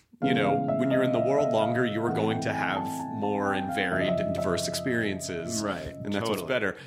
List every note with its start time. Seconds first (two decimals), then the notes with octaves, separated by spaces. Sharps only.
0.22 C#3 E3 G#3 B3 F5
0.45 F5
0.68 E5
0.91 D#5
1.15 E5
1.38 E5
1.60 F5
2.07 A2 E3 A3 C4 F#5
2.30 G5
2.53 G#5
2.76 A5
2.99 A5
3.23 A5
3.45 G5
3.69 F5
3.92 F#2 C#3 F3 E5
4.00 D#5
4.08 E5
4.38 E5